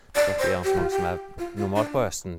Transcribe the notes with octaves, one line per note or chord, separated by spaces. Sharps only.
D5
C5
G4
F4
G4
F4
F4
D4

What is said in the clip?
At de arrangement som er normalt på høsten,